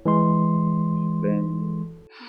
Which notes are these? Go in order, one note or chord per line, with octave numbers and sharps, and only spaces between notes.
E3 G#3 C6